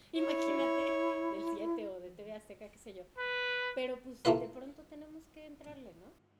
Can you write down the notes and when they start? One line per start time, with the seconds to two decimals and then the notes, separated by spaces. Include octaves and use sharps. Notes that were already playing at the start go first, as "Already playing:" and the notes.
0.17 E4 C#5
3.18 B4
4.25 A3 A#3 E4 F4 B4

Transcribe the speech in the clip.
Imagínate, del 7 o de TV Azteca, qué sé yo. Pero pues de pronto tenemos que entrarle, ¿no?